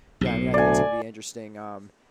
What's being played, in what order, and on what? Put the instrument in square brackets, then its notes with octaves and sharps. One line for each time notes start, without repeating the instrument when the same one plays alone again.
[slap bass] B1 A2
[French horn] D2 [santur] D5 G#5